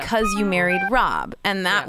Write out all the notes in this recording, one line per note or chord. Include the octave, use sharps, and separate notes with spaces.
D#6
C#4
D3
G5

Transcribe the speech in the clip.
because you married Rob, and that Yeah.